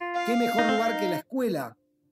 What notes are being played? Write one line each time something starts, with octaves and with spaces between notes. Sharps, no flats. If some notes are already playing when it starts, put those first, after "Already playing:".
Already playing: F4
F5
D#4
C4
D#4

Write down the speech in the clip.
qué mejor lugar que la escuela